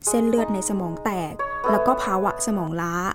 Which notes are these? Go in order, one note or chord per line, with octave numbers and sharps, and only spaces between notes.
G#3
D#4
C#5
B3 A4 E5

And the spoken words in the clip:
เส้นเลือดในสมองแตกแล้วก็ภาวะสมองล้า